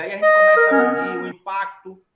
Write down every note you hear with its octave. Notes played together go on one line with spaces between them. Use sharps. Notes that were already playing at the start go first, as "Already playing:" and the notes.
D#5
A#4
C#4
B3